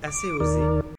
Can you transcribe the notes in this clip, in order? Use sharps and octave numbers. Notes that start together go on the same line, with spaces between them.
D6
D#2 D#3 A#4 D5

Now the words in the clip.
assez osé